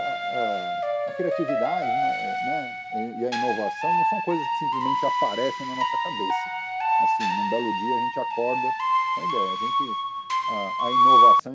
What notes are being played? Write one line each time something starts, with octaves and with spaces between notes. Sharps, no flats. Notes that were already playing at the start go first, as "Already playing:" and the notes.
Already playing: F5
D5
C#5
D#5
E5
F5
F#5
G#5
A5
A#5
C6
B5
A#5
F#5
A5
A5
A#5
A5
C6
C#6
C6
C#6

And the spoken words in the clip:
a, a a criatividade né, né e a inovação não são coisas que simplesmente aparecem na nossa cabeça. Assim, num belo dia a gente acorda com a ideia. A gente, a, a inovação